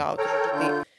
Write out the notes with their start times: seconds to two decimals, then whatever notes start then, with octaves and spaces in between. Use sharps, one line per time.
0.18 A4 A#4 C#5 G5 A#5
0.52 D3 F4 G6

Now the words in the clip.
gautų, žodžiu. Tai,